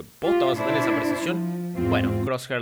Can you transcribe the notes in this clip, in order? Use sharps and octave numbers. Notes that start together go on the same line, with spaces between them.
F4 G4
B2 D4 E4 C5
F3
E2 G#2 C4 F4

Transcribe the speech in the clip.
¿posta vas a tener esa precisión? Bueno, Crosshair